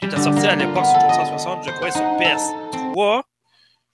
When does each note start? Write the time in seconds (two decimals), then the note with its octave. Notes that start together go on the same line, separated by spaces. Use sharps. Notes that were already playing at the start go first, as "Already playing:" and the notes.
0.02 G3
0.16 D3
0.36 A#3
0.59 F4
0.75 B3
0.94 A4
1.09 D#5
1.67 C5
1.82 F#5
1.95 D#4
2.25 A4
2.73 C4